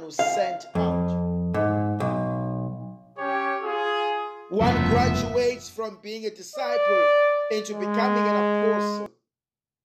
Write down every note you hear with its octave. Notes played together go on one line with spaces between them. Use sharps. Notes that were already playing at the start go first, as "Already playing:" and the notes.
F5
F2
G#2
B1
C#4 G4 C#5
F4 G#4
F1 G2 A#2 C#3 F3 A3 B3 E5
D5
G#3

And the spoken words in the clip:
who's sent out. One graduates from being a disciple into becoming an apostle.